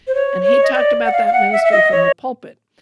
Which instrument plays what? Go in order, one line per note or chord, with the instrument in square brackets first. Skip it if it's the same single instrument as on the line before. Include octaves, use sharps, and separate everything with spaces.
[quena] C5
C#5
C#5
D#5
D5
F#5
F5
F5
F#5
E5
E5
D#5
C#5